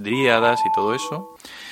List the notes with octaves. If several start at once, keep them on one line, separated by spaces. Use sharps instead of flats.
D4 G4 C#5 B5
B5
A5
A5
A5
C#6
E4 B4 C#6